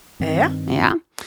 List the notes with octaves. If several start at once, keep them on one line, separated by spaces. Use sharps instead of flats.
G2 D#3 G3 C4